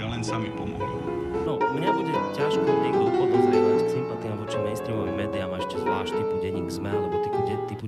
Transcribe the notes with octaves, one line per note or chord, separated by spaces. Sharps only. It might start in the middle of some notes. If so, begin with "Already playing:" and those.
Already playing: A1
G#2 E3
B4
F#1
B4
E2 C#3
F4
C2 A4
A#4
C3 E3
A#4
G1 B4
A4
F#2 C#3 E3
G#4
C2 G4
F4
F#4
B2 G4
A4
A#1
A#2
C#5
E1 C5
C#5
E2 C3 E3
C#5
F#1 C#5
B4
E2 B2 A4
A#4
G1 A4
F2 C3 E3
B1 G#4
G#4
A#2 G4
G4